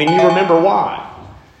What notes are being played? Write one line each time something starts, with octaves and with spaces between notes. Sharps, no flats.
G#5
E5
G#5